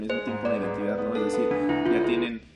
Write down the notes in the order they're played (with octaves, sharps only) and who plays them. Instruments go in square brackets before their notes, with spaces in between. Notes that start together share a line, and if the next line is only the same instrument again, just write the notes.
[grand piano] G#3 [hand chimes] C5
[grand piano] G#2
[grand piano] B3 [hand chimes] D5
[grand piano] G#2
B3
B3
[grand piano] D4 [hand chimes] A4
[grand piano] B3
[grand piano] D2 [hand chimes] D4
[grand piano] D2 [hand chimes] E4
[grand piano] D2 [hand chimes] F4
[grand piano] G#3 [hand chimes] E4